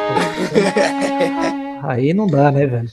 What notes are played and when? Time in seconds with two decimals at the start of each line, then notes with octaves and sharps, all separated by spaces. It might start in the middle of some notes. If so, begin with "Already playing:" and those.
Already playing: D#4 G#4
0.61 C#4
1.37 E4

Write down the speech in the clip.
pô. Aí não dá, né, velho?